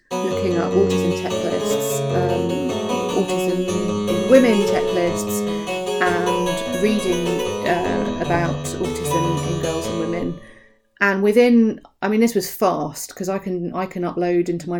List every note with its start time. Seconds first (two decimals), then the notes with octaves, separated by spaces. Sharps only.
0.11 F#3 B3
0.31 F#2
0.51 F#2
0.71 F#2
0.90 F#3 C#4
1.10 F#3
1.30 A2 D4
1.50 A2
1.60 G#3
1.70 C#3 A3
1.90 C#3
2.10 F#2
2.29 F#3
2.49 F#3
2.69 G#2 A3
2.89 F#3 B3
3.09 F#3 D4
3.28 F#3 F#4
3.48 F#3
3.68 G#2 D5
3.88 G#2
4.08 A2 C#5
4.28 F#3
4.34 C#5
4.48 F#3
4.53 G#4
4.61 A4
4.68 A2
4.88 E3
5.08 G#2
5.27 G#2
5.47 E3
5.67 F#3 F#4
5.86 F#3 G#4
6.06 G#2 A4
6.26 F#3 B4
6.46 E3 C#5
6.66 E2
6.73 C#5
6.86 E2
6.99 C#5
7.06 E2
7.12 B4
7.25 F#3 A4
7.39 B4
7.45 G#2
7.66 F#3
7.85 G#2
8.05 E2
8.25 D3
8.45 E2
8.64 E2
8.84 E2 A4
9.04 D3
9.11 B4
9.24 E2
9.37 D5
9.44 E2
9.63 E3 D5
9.84 A2